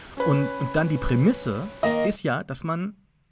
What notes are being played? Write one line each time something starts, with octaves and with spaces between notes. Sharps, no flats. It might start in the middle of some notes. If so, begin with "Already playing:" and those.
C#4 B4
D#3 A#3 A#4 D#5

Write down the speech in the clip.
Und, und dann die Prämisse, ist ja, dass man